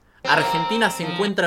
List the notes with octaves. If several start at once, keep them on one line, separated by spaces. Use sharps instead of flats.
C4
A#3
C4
F3